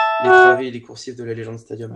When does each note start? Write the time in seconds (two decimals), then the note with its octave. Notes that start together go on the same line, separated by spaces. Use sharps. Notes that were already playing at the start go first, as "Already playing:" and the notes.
Already playing: E5 A5
0.26 F#4